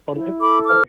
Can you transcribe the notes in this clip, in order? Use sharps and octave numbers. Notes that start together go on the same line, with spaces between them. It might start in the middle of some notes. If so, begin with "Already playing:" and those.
E4
A4 B5 D6
C5 D6 F6